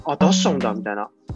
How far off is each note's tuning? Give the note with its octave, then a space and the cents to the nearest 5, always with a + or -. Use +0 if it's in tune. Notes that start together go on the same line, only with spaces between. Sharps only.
F#3 +15